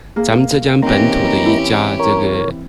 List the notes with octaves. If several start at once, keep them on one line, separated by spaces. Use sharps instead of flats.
A#3 G#4
E3 A#3 C4 C#4 D#4 G4 A#5
E4
A#4 C#5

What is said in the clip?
咱们浙江本土的一家这个